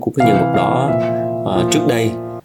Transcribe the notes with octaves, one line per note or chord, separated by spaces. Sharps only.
C3 E3 F5
F5
A#2 F3 E5
A#2 F3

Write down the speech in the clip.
của cái nhân vật đó uh, trước đây.